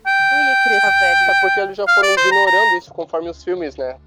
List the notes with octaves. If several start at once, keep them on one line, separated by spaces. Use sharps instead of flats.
G5
F5
D5
C5
A#5
A#5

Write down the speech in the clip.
não ia querer ficar velho. É porque eles já foram ignorando isso conforme os filmes, né?